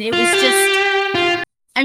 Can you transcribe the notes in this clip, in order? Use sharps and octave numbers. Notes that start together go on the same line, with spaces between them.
F4
G4
F4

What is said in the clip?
it was just I